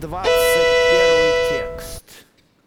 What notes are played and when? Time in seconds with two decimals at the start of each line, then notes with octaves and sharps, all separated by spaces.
0.23 B4 E5